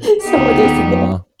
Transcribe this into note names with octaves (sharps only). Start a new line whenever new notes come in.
B3 D#4 G4